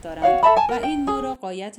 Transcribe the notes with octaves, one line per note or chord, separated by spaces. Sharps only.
F#4 C#5 F5 F#5
A4 E5 A5 B5
G#5 A5
A#4
G5
G#4